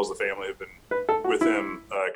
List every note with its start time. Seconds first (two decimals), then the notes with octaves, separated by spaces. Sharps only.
0.91 B4
1.09 A4
1.24 F#4
1.41 E4